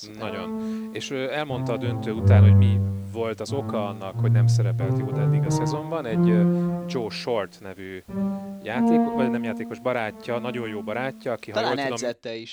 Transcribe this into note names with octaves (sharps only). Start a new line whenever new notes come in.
A3
C3
A2
G2
A2
A#2
C3
D3
D#3
F3
G3
A#3
A3